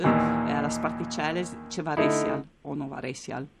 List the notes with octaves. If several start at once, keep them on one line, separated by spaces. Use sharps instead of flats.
D#2 A#2 D#3 E3
D3 A3 D#4 E4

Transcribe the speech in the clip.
eh, alla sparticelle, c'è varesial o non varesial?